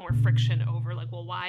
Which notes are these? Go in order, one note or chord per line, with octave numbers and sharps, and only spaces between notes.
A#2 C#3